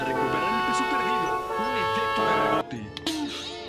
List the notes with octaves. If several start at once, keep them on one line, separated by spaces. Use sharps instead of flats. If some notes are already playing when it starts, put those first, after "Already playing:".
Already playing: C3 E3 A3
F#4 A4
A4 C#5
G#2 F#3 A3